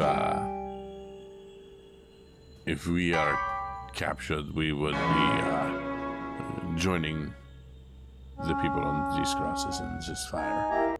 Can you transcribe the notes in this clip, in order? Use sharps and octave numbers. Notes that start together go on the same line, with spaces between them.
G3 G5 G#5
C#5 G5 B5 D6
A#2 C#3 E3 C#4
C#4
F#5
D#4 G#5
A#3 E4 G4 A#5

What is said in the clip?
Uh, if we are captured, we would be uh, joining the people on these crosses in this fire.